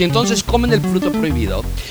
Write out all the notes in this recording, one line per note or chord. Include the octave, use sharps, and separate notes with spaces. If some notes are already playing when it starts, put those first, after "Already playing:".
C#3
G3
B1
D3
F#3
D4
A3
D#2
F#1
F1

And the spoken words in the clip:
Y entonces comen el fruto prohibido,